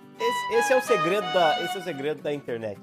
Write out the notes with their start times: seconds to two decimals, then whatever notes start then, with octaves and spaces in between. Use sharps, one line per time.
0.21 B5
0.54 G#5
0.88 D#5
1.23 F#5